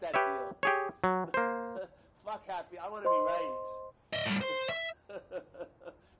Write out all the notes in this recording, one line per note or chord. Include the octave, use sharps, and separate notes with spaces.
G4 B4 C#5 E5
G4 G#4 C#5
F#3
A#3 C5
C5 D#5 C6
D#5 E5
A2 G3
C5
E5